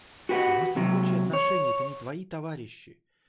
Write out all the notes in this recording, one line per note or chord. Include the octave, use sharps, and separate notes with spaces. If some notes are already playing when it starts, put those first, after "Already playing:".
F#4 G4 B4 F#5
C3 F#3
C#5